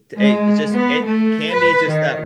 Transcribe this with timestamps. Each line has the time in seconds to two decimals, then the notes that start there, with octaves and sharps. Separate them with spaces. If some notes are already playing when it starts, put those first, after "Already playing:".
0.18 G#3
0.73 B3
1.04 A3
1.51 B4
1.90 D#3